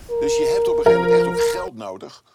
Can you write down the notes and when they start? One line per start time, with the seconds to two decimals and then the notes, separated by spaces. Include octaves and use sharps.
0.10 A#4
0.86 F3 A#4